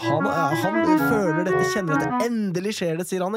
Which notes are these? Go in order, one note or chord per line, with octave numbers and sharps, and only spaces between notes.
A#2 E4
C#4
C#4
A#2 E4
D#4
E4
D#4
E2 C#3 E3 C#4
D#4
E2 C#3 E3 F#4
C#4
E2 C#3 E3 D#4
B3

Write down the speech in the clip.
Han, eh, han føler dette, kjenner dette. Endelig skjer det, sier han.